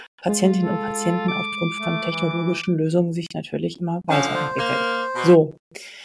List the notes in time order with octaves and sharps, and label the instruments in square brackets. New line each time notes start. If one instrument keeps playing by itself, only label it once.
[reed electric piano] G#3 [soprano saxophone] F4
[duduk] A4
[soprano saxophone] D6
[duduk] A3
E3
[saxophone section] D3 F3 [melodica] C#4
[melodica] C5
[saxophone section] A#3
B2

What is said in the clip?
Patientinnen und Patienten aufgrund von technologischen Lösungen sich natürlich immer weiterentwickelt. So.